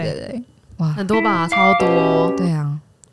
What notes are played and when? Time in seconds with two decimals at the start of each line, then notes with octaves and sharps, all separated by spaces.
1.14 E4
1.52 F5 D6
1.80 B2 C#4 G4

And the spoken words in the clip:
对，哇，很多吧，超多，对啊，